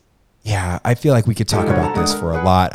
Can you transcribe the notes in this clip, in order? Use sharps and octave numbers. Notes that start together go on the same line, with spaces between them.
G#3 A3 D#4 F4 G4 A4
C2 F2 D3 F#3 C#5 F#5
A4 A5 A#5
D3 G#3 A3 D4 F#5 D#6
A#4
G#4 B4 F#5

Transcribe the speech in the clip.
yeah, I feel like we could talk about this for a lot.